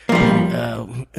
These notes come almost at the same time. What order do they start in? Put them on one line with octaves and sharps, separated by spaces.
A#3 F3 G3